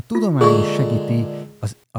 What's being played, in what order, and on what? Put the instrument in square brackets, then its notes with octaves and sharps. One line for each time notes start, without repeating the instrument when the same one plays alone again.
[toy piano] F4
[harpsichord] A#2 D3 G#3 [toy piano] G#4 C#6